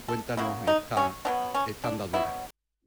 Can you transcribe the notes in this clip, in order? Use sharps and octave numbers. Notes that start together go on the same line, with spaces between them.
A4
C#3 F#3 A#3 E4
D#4
C#4
B2 F#3 B3 D4
C#4
D4
B2 F#3 B3 E4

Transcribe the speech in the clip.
Cuéntanos esta, esta andadura.